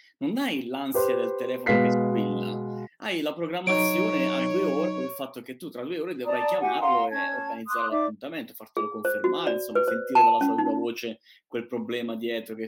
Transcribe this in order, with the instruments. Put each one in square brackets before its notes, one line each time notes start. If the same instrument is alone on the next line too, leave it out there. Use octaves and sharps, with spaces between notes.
[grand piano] G4 B4 C5 C6
B2 G#3 B4 F5 B6 C7
[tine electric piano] F#3 D#4 [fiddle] C#5 [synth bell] D7
[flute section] D5 A5 A#5 D#6
F#4 G4 F#5 G#5
F5 F#5 A#5 C6
C#4 A5 G#6
C6 D6 D#6 F#6
D#4 D5 E5 D6
[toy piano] G#4
C5
F#4
D5
B4
C5
A5
C#4
D#4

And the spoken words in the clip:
non hai l'ansia del telefono che squilla, hai la programmazione a due ore del fatto che tu tra due ore dovrai chiamarlo e organizzare l'appuntamento, fartelo confermare, insomma, sentire dalla sua viva voce quel problema dietro, che